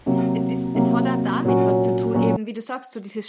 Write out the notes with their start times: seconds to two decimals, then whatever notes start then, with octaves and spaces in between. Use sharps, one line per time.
0.06 C3 F#3 A#3
0.75 C3 F#3 A#3
1.45 A#2 F#3 C#4 F#4
2.14 A#2 F#3 C#4 F#4